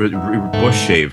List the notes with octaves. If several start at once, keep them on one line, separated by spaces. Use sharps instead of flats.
B3 D#4 E5
D2 G#2 G#3 A3